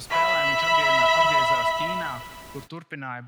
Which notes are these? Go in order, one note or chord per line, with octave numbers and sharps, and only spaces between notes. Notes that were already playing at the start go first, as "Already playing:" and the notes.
E5 B5